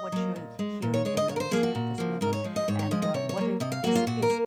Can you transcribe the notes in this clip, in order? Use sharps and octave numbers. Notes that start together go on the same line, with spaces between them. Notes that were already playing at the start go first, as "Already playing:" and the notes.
Already playing: D#5
F#3 A#3
A#2
G#3
A#2
C#5
G#3 C#5
D#5
A#2 C#5
A#4
C5
F3 A#3 G#4
F#4
A#2
F3 A#3
G#2 A#4
C#5
F3 G#3
D#5
G#2 C#5
C#5
F3 G#3 D#5
D#5
C3 C#5
C#5
F#3 A#3
C3 D#5
F5
F#3 A#3 F#4
F4
A#2 F#4
A#4
A#3